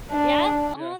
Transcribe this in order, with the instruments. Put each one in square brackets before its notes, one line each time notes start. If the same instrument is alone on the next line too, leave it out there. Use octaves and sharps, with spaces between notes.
[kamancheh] D4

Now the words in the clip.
yeah. Oh, Yeah.